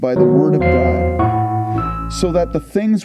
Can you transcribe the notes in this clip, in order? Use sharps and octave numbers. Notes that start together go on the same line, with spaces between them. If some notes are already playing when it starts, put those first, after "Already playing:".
D#3 F#3 G#3
E2 F#3 C5 F5 C7
A2 E4 F#5 C#6
A1 C#4 E6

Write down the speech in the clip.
by the Word of God, so that the things